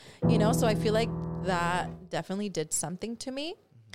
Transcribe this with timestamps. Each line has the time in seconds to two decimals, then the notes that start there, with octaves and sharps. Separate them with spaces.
0.22 B1 E2 B4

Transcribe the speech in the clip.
you know. So I feel like that definitely did something to me.